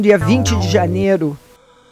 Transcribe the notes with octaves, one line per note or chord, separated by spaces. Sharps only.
A2
G2
F2
G2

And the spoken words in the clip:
dia 20 de janeiro,